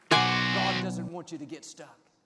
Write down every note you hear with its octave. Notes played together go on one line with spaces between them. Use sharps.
B1 F#4 C5 F#5 G#5 C6 D6